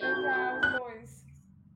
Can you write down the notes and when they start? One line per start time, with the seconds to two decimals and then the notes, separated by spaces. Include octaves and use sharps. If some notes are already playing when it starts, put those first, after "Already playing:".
Already playing: F#4 G6
0.63 F#6